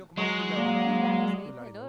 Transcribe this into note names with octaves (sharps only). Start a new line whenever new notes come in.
F#3 G#3 A#5 C#6
A#3 D5